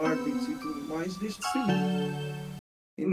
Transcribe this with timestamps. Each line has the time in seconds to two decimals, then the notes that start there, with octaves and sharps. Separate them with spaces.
0.05 B3 C4 E6 G6 C#7
0.62 D6
1.42 F#5 G#5 C#6 E6 F6 F7
1.68 D3 F#3 A4 G6 E7 G7